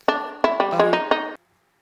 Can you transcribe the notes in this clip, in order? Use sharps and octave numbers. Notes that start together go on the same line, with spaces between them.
D4
E4
G3
G#3
D#4
D#4